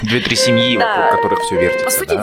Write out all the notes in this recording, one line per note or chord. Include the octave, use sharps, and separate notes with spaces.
C5
A#4
C5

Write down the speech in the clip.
две-три семьи, Да. вокруг которых все вертится. По сути да.